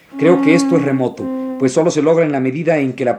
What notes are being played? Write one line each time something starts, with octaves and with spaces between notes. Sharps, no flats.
C#4
C4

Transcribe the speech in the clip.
creo que esto es remoto, pues solo se logra en la medida en que la